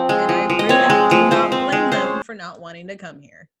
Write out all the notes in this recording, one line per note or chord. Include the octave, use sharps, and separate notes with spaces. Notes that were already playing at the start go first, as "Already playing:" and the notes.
Already playing: F3 C4
G#3
F3
F3
D#5
C4 C#5
G#3
F3
F3 C5
C4
G#3
C#4 C5